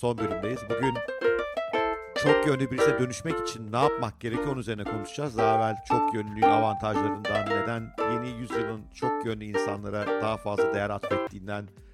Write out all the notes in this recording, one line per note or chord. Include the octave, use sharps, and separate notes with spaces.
E4 A4 F5
E5
D5
D5
F4 A#4 D5
A#5
D5
C5
F4 A#4 C5
D5
E5
E4 A4 C5
D5
D4 G4 A#4 C5
E4 G4 A#4 D5
F4 A4
E4 A#4
D4 F4 A#4
D4 F4 A4 F5
E4 G4 A#4 G5
D4 A4 A5
D4 F4 A#4 G5
D4 A4
D5
E5
E4 A#4 F5
E4 A4 D5
E4 G4 A#4
D4 A4
D4 G4 A#4
C5
D4 G4 A#4 D5
E4 G4 A#4
D5
E4 G4 C5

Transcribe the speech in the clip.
Son bölümdeyiz. Bugün çok yönlü birisine dönüşmek için ne yapmak gerekiyor onun üzerine konuşacağız. Daha evvel çok yönlülüğün avantajlarından, neden yeni yüzyılın çok yönlü insanlara daha fazla değer atfettiğinden,